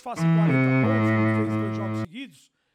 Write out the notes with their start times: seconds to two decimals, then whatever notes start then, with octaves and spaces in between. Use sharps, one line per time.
0.17 E3
0.49 C3
0.83 A2
1.49 A2